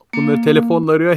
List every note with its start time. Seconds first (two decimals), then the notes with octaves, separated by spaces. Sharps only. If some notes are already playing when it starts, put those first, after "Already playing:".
0.13 A#3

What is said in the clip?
bunları telefonla arıyor.